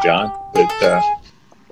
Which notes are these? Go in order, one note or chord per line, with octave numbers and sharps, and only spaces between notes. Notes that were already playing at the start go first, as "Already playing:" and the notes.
Already playing: G4
G#4
A4
G#4